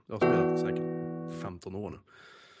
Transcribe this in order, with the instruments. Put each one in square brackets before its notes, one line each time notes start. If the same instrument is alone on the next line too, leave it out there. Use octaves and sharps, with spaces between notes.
[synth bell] E3 B3 E4 B4 D5 [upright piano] F#4